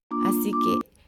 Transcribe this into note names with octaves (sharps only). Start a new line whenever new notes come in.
A#3 D4 F4 D6
D6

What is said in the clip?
Así que